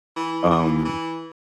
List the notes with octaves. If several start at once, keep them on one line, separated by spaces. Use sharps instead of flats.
E3
E3
E3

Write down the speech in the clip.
Um